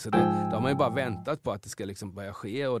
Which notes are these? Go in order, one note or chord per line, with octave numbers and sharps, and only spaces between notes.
G#2 F3 G5 G#5 E6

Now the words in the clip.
Så det, de har ju bara väntat på att det ska liksom börja ske och